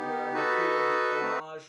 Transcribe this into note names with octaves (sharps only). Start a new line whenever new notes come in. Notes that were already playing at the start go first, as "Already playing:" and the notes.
Already playing: B3 D#4 G4
D#4 F#4 A4 B4
A3 C4 D#4 F#4